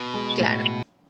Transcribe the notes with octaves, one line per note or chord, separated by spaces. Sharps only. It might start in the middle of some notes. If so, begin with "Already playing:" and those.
Already playing: B2
G#3
A2